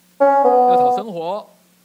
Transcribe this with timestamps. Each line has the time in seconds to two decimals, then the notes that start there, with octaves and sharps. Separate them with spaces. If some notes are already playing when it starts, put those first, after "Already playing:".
0.20 C#4
0.44 B3